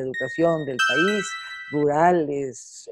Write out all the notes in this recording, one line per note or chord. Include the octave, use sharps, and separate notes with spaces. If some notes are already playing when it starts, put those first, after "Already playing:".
A#6
E6 F#6 G6
B6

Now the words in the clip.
educación del país, rurales,